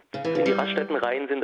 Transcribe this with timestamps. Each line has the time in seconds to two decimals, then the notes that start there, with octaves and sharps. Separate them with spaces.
0.14 C#3
0.25 E3
0.35 C#3
0.46 G3